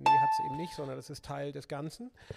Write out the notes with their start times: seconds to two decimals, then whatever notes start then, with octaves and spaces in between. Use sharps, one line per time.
0.06 A5